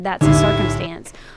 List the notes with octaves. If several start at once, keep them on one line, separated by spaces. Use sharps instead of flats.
B1 A2 D3 D#4 E4 G4 E5